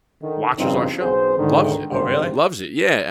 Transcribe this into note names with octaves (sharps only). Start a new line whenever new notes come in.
D3 D#3
G2 C#3 F3 C4 D#4 F4
B1 B3 G#4 C5
G#2 D3 D#3
G#1 G2 C#3 G4 C5